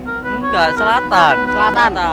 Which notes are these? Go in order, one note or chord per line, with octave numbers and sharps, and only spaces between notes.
A#4
B4
C#5
B4
A#4
B4
C#5
B4
B4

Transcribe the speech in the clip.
enggak, selatan. selatan.